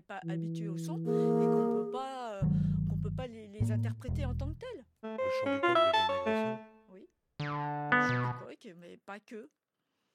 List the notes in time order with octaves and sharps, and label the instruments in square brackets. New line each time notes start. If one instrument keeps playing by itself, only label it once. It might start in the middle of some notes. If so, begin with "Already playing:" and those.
[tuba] E3
[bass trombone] A#3 [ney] G#4
[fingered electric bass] G1 D#3 F#3 G#3
A2 A#3
E1
[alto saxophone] A3
C5
C#4
F4
E5
A5
C#5
A3
[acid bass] D3
[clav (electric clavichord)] B3
[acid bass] B2